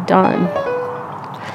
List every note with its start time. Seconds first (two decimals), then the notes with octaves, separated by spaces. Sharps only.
0.24 G#5
0.34 G#4
0.45 D5
0.56 C#5
0.66 B4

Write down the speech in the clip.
done.